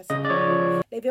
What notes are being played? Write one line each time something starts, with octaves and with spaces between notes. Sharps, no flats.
C#3 D#5
D5
F3 C#5
F3